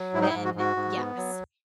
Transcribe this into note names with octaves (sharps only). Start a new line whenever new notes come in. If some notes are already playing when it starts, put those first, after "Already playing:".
Already playing: F#3
G#2 E4
D#4
E4
G#2
F#4
G#2 F#4
G#2
B3
F#3